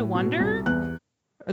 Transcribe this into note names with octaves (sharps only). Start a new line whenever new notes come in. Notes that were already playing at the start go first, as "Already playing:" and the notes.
Already playing: A2
B2
C2
E2 F#6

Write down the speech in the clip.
of wonder, or